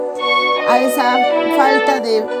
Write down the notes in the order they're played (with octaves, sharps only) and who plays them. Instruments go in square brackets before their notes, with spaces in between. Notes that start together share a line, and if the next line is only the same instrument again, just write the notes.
[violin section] C#6
D#5
F#5
E4
A4